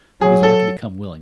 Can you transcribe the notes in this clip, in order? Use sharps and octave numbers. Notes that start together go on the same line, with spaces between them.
F#3 G#4
A4